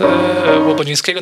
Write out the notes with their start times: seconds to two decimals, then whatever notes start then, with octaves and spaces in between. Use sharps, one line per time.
0.03 G2 E3 G3 C#4 D#4
0.47 C#4 D#4